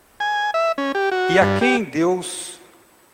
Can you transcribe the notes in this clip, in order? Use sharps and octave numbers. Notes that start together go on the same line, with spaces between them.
G#5
E5
C#4
G4
F#4
G2
G4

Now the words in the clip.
E a quem Deus